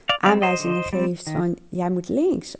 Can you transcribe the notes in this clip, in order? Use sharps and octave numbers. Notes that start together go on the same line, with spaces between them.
D5 F5
G3 C4 D5 F5
C5 D#5
D3
G3 C4
D#3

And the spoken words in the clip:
aanwijzingen geeft van jij moet links.